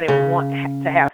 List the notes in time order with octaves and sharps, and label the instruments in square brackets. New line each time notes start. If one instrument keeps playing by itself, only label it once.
[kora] C#3